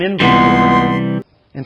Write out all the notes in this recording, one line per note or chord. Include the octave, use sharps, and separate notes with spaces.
C#2 C3 E3 G3 B3 C6